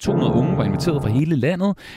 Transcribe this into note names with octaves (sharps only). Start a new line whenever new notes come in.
E1 D#2 C#3 F3 A3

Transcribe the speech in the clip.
200 unge var inviteret fra hele landet